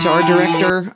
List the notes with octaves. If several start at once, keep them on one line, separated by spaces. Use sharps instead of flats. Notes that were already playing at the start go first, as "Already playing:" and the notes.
Already playing: E3
G5
B4